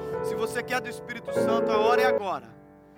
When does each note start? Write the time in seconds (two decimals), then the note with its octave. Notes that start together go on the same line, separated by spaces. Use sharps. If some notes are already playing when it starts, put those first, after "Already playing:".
Already playing: D2 D3 F#3 A4 B4
0.13 A4 B4
1.28 C#5
1.35 A#2 F3 G#3 C#4 A#4 C5
1.48 G#4
1.61 A4
1.72 G#4 A#4
1.84 A4 B4
1.96 B4 C#5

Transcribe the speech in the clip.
Se você quer do Espírito Santo, a hora é agora.